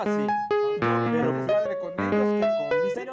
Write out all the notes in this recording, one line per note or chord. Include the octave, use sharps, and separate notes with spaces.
G#3
G#5
G#4
A#2
A#3
C3
D#5
C#5
G2
G#3
E5
B4